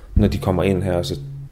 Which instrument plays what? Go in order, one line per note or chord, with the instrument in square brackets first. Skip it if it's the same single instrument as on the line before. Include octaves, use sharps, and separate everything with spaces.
[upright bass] C#3